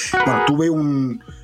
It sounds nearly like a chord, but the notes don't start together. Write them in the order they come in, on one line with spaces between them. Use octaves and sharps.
F#4 F#5 B4 A#4 G#4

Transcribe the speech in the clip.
bueno, tuve un,